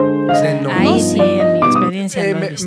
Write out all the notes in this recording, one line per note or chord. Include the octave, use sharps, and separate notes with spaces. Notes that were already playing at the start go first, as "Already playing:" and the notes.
Already playing: D3 G#3 D4 C5
F5
D#5
G2 F3 B3 D#4
D5
D#5
B2 G3 B3 D#4 D6
D#6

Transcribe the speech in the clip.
O sea, De no. ahí No sí, en mi experiencia Eh, lo he me, visto.